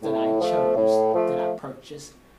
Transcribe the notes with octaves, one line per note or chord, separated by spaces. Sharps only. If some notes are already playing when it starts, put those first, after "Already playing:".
A2
F3 A3
A2
F3 A3